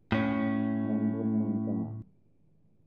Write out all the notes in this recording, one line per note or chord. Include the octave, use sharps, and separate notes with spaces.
A2 C#4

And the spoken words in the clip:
แผ่นดินมันก็